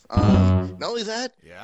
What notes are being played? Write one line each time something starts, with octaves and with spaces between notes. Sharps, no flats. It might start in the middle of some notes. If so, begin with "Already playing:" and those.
G2
G#2
G3
F#2